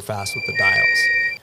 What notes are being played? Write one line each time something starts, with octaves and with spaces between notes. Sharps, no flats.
D7
A#6